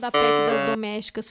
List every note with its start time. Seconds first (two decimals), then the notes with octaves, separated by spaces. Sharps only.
0.14 D3
0.49 C#3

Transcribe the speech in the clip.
da PEC das domésticas,